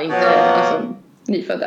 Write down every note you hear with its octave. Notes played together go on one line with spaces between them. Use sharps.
B2 F3 F#3 A#3